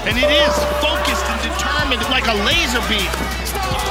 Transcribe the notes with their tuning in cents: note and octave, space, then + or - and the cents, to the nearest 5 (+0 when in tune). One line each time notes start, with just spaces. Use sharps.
D5 +10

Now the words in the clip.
And it is focused and determined like a laser beam.